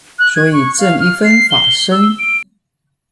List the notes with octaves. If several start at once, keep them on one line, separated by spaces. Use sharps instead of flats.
F#6
G#6
C#6
F5
F6
C7
G7
E6
D7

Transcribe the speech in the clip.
所以证一分法身，